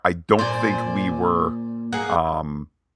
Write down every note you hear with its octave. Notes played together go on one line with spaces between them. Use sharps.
A#2 C5 D5 G#5
A#3 G#4 F#5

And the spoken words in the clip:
I don't think we were um